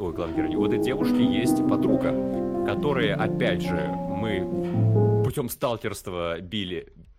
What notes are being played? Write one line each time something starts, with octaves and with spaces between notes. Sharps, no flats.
E4
D#3
G#3
D#3
B3
C3
D#3
C3
C4
G3
F4
F4
F3
D3
F3
F3
C#4
C#4
C#4
F4
F3
A2
G#3